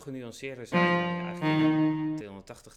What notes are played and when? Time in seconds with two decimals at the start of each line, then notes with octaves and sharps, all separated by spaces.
0.73 F3
1.42 D#3